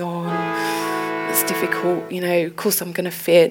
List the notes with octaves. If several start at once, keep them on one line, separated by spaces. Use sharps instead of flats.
A2 E3 G#4
F#4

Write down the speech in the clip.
on. It's difficult, you know, of course I'm going to fear.